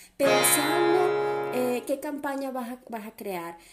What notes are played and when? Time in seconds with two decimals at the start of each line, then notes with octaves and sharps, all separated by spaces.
0.23 A#2 C#3 G#3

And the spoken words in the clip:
pensando eh, qué campaña vas a, crear.